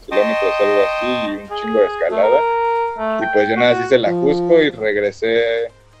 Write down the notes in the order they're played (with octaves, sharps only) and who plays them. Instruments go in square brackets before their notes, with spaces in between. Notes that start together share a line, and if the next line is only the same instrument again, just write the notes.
[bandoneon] D#5 G5 A5 C6 C#6 D#6
[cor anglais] G#4
A3
A#4
A3
G5
F#4
[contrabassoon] F3